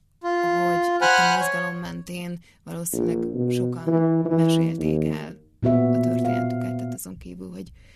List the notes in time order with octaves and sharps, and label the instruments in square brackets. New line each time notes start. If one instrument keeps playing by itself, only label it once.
[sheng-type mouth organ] F4
C5 F#5 G#5 B5 F6 F#6
C#5
[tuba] A#1
B2
E3
E3
D#2
[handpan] A#2 B3 F#4 E5
F5